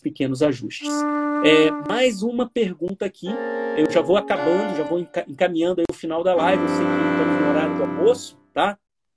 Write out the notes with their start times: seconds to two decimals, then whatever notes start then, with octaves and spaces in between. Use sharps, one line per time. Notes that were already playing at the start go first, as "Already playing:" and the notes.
0.82 D4
3.27 A#3 C4 C#4 G#4 A#4 A5
4.35 D4 F4 F5 F#5
6.36 G2 F3 C4 D4 E4